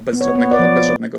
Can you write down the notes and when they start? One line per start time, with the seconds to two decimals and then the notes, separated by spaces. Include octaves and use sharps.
0.13 B3
0.21 C#5
0.35 B3
0.51 D5
0.59 F3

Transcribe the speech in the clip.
bez żadnego, bez żadnego